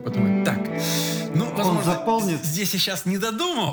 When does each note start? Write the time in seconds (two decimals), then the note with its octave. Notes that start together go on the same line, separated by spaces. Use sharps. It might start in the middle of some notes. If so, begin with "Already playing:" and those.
Already playing: B3
0.11 G3 A3
0.30 B2
0.51 A3
0.70 E3 D4
0.90 D4
1.10 A3
1.30 D3 E3
1.49 A4
1.69 E4
1.88 E4